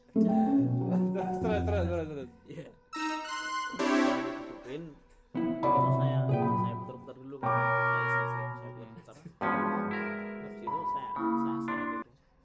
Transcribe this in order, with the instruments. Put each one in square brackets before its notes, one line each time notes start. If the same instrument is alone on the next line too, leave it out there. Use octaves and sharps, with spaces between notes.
[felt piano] A3
G5
C#4
B2
F#3
F#5
F2
[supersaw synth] D#4 A#5 E6
C6 F#6
C4 D4 E4 G4 C#5
[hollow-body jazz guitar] B3 E4
[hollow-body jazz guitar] C#3 F#4 [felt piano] C#5 D5 B5
[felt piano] C3
[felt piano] A#2 [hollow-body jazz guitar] G#4 B4 G5
[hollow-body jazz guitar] F#2 [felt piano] B5
[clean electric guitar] B2 [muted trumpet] A#4 [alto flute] C#5 [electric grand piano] G5 D6
[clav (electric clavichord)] G2 F3 C#4 [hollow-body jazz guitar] G#3 B3 [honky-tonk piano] F#4
[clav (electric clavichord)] E4 A#4
[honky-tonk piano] B5
[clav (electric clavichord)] C#3 [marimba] A#3 E4
[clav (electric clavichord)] D4 [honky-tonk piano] C6